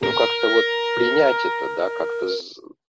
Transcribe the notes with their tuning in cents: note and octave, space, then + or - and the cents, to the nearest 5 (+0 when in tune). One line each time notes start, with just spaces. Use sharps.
A#4 +10